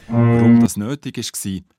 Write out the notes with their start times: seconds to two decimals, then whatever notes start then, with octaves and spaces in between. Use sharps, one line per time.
0.12 A#2